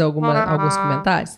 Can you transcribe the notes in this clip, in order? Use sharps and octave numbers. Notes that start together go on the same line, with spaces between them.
A#3
A3
F#3
G3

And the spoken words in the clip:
alguma, alguns comentários,